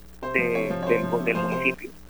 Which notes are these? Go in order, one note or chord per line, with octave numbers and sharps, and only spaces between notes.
C3 C5
F3
C3 C#5
F3
C#5
C3 C5
F3
C3
F3 C5
C3 C5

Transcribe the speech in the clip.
de, del, municipio.